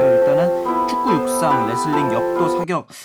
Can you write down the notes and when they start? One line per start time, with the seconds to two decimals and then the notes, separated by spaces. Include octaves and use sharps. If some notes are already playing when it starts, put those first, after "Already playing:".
Already playing: A3 C4 F4 G4 A4 C5
0.22 F3
0.65 B3 E4
1.07 B3 A4 C5
1.50 E4 G4 B4
1.92 F3 A4 C5
2.35 B3 F4